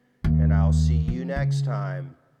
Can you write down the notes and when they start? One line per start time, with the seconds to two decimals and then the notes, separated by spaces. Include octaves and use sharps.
0.24 D#2
1.08 F3
1.36 C#3